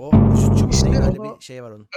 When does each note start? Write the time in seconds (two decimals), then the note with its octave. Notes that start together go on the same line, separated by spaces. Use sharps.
0.13 G1 G2 C#3 A3
0.69 D1 C2